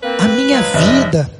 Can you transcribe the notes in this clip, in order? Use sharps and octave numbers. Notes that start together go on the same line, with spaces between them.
A#3 C4 B4
F3 F#3 G#3
F1 D4 D#5 E5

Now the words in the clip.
a minha vida